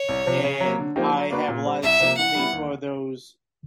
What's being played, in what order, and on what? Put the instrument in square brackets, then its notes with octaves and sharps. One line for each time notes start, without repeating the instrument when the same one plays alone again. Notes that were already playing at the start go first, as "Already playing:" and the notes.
Already playing: [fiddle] C#5
[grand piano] C2
C3 F3
C#3
F#3 A#3
D3
F3 A#3 D#4 G4
F#3
A#3 D4 F#4 B4
A#2
G3 C4
[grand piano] C2 [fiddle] E5
[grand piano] C3 F3 A#3
[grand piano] E3 [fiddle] F#5
[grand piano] G3 B3 E4
D#2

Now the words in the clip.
And I have a lot of sympathy for those